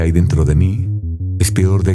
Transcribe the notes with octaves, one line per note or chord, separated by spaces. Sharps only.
E3
B2
C#3
B2
B2
F#2
F#2
G#2
E2
F#2
G#2